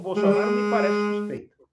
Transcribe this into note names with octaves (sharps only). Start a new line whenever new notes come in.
G#3
G3
G#3